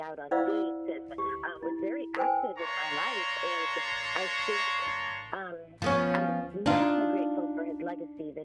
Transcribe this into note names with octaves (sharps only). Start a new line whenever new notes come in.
E4 C5 D5 F5 F#5 E6
G4
E4
A#4 C5 G5 G#5
A#3 D4 C#5 A#5 C6 C#6
F3 B3 C#4
D4 D#4 F4